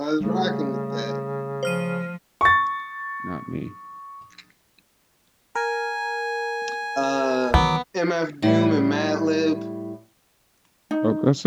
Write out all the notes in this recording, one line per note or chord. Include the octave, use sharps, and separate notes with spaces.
C#3 G3 A3
F3 C5 F6 D#7
C#6 A6
A#4 G#5
D#3 E3 F#3 B3 D6
A2 G3
D#4